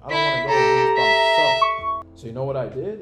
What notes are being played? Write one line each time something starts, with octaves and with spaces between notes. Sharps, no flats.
E4 B6
G4 A4 A#5
E5 B6
C#6